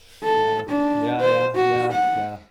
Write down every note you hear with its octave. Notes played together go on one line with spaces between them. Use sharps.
A4
D4
C5
F#4
F#5